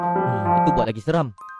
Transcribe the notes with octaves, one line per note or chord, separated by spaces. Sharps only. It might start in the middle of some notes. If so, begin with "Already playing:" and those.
Already playing: F3
G3
F3